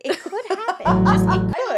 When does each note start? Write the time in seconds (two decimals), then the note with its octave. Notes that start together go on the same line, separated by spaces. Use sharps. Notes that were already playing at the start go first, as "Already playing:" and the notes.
0.86 A1 F#3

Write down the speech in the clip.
It could happen. Just it could.